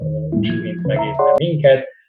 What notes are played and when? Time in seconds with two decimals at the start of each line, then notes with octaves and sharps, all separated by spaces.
0.01 E2 D#3
0.32 A2 G3 A#3 E4
0.49 F3 G#6
0.85 D#2 C#3 B4
0.96 E5 A#5
1.19 G#4 C#5 D5 F#5 C6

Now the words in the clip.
sűrint meg éppen minket,